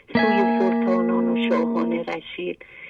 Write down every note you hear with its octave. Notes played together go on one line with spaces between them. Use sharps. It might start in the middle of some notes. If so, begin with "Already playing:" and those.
A#3 E5 G#5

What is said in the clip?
سوی سلطانان و شاهان رشید.